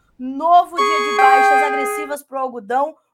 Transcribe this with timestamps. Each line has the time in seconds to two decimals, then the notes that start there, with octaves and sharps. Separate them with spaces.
0.78 G#4 C#6
1.18 G5